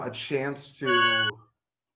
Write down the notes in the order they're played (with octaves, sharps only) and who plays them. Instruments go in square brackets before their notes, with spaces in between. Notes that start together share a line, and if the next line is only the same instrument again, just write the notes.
[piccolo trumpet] C#5 [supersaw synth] F#6